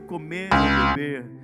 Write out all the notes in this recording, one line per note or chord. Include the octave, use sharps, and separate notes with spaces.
C#2